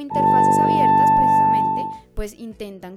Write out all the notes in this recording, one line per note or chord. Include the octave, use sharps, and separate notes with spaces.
G1 A5